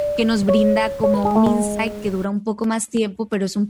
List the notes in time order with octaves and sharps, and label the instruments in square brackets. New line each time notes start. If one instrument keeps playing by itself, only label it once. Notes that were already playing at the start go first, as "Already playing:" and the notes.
Already playing: [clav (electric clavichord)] D5
C#5
C#5
B4
G#4
A3
G#3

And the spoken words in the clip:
que nos brinda como un insight que dura un poco más tiempo, pero es un